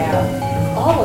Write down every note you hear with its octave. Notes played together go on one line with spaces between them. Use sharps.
C4 C#5
G#5
E3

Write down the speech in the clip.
out. All